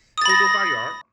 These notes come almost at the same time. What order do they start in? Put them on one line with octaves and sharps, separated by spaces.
D#6 A6 B5 A#6